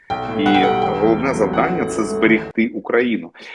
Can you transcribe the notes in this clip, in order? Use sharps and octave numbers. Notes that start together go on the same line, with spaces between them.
B1 G5
A2
G3 F#5
G5
B1 F#5
E1 G5
E2
C3
F#3
A1 F#5
A2
E3
A3
D#2